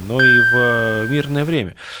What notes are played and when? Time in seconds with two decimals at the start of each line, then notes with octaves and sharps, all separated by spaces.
0.19 G6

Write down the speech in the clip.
но и в мирное время.